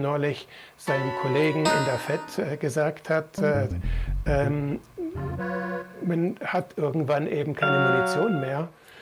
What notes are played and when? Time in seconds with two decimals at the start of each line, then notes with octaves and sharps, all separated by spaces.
0.87 C#4 F#4 A4 C#5 A5 B5
1.65 C4 D4 D#4 F#6
3.38 G3
3.54 G#2
3.71 F2
3.84 E1
4.08 F#1
4.26 A1
4.43 A#2
5.15 E1 F2 C#3 F4
5.38 F#3 F4 B4 C#5
7.62 F#3 F5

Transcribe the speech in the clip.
neulich seinem Kollegen in der FED gesagt hat, ähm, man hat irgendwann eben keine Munition mehr.